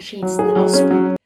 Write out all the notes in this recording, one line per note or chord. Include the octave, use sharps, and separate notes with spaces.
F#3
G#4
F#3
C#4
F#3